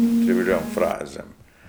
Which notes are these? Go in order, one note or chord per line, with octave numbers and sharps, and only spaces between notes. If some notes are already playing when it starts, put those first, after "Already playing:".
Already playing: A#3
G#3